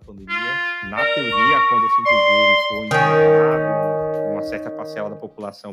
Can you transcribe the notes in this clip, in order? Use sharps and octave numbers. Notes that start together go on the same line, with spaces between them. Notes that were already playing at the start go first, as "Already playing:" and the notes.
F4
A#4 D5
C#6
D5 C6
D#3 C#4